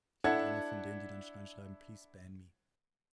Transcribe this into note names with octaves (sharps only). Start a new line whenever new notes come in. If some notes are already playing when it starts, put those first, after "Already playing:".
D4 E4 A4 F#5 G#6